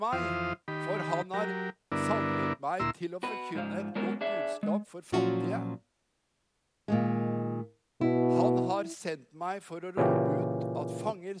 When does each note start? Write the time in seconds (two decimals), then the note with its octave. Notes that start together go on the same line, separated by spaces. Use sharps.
0.13 F2 E3 F4 C5 F5 D#6
0.68 D#3 G4 B5
1.34 F#3 G4 A#4
1.92 G2 D3 B3 D4 E4 A#4
2.80 D2 A#2 E4 A#5 C6 E6
3.23 F#4 B4
3.55 G#2 F3 F5
3.95 F#3 G#3 B3 C#4 F#4 A#4
4.21 D4 G#4 E5
4.63 G#3
5.12 A#2 F3 F#3 C#4 F4 F#4
6.88 A#2 D#3 G#3
8.01 B2 E4
9.97 A#2 C#3 E3 C#4 G4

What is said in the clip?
meg, for han har salvet meg til å forkynne et godt budskap for fattige. Han har sendt meg for å rope ut at fanger